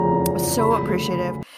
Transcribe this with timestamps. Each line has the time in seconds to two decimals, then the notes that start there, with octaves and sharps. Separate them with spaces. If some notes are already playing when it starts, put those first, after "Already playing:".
Already playing: F1 E2 C#3 F3 A#5
0.11 E2
0.35 F3
0.59 C#3 B5
0.82 D2
1.07 F#3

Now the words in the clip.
so appreciative